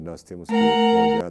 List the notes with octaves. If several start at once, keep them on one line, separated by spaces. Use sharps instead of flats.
A3 A#4 F#5